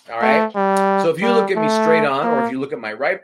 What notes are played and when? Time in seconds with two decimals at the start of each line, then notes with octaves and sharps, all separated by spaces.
0.22 A3
0.55 G3
1.22 G3
1.56 A3
2.23 A#3